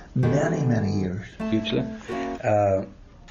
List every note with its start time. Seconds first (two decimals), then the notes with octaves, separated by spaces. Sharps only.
0.23 D3 D#3 G#3 B3 F#4 G4
1.40 A3 A5
2.08 A#3 C#4 D#4 E4 F#4 A#4